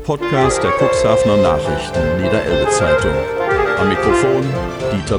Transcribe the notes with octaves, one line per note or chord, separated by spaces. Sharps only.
A#2 F4
G4
G#4
F3 A#4
C#5
A#2 C5
F3
C3
E3
C3 C5
E3 C5
C3 C5
G#4
F3 A#4
C5
A#4
C3
F3 F4
G4
G#4
A#2 A#4
G#4
F3 G4
F4
A#2
F3
C3